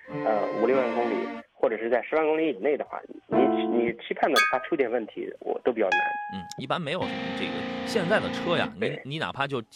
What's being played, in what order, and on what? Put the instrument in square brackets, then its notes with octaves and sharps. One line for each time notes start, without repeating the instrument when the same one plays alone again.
[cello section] D3 [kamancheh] C5
[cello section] A#3 D4
[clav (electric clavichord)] A3 E4 F4 F#5
[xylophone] D#6 G6 G#6 C#7 D#7
[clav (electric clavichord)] G#5
[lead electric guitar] A#3 C4